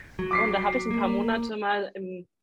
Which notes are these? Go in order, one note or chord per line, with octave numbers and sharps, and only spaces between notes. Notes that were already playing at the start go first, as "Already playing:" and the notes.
F#3
D6 B6 C7
A#3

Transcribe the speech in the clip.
Und da habe ich ein paar Monate mal im